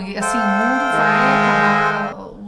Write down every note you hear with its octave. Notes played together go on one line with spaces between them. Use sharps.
A4 C5 E5 F5 G5
D#3 G#3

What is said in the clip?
E assim, o mundo vai acabar,